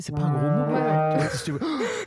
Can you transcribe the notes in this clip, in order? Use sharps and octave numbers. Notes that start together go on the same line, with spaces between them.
D3
D#3